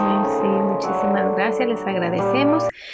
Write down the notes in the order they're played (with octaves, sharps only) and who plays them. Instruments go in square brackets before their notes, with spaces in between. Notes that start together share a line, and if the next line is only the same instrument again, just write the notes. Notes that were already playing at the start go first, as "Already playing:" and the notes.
Already playing: [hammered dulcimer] D#3 F3 D#4
A3
C#3
F3
C#3
F3
F#3 G3 F#4
D3
D3
D3
G3
D3
F#3
A#2
A#2
A#2 G3 G4
A#2
A#2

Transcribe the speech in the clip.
Amén, sí, muchísimas gracias, les agradecemos.